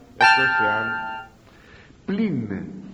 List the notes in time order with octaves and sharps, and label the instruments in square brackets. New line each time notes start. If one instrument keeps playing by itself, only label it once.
[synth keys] G5 A5 F6